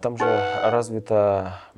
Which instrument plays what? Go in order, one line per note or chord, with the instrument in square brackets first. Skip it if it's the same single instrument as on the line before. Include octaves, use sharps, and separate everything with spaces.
[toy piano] D#4 G4 B4 [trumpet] F#5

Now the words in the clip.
Там же развито